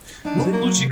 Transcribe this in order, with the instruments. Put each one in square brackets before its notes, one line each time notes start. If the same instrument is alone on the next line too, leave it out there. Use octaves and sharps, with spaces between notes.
[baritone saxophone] D4 [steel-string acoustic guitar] D#4
[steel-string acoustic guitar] F#3
[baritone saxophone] A#3
[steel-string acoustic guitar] F#3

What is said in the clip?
Ну, в случае